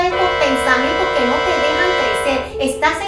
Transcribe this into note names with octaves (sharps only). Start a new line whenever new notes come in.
A#4 C5 D5 E5 F#5 B5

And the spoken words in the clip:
estos pensamientos que no te dejan crecer, estás